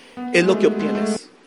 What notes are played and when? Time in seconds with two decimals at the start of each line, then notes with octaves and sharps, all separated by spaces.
0.17 B3
0.42 G#3
0.48 A3
0.79 G#3
0.95 A3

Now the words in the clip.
es lo que obtienes.